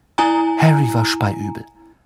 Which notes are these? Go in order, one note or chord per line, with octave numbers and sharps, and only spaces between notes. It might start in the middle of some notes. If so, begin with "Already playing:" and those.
E4 G#5 A#5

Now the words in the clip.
Harry war speiübel.